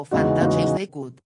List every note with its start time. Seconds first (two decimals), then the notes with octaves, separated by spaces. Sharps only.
0.11 E2 C#3 G#3 D#4 F#4
0.40 E2 C#3 G#3 D#4 F#4